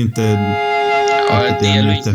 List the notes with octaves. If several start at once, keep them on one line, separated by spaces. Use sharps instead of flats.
G#4 F5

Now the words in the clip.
inte, Ja, delvis, men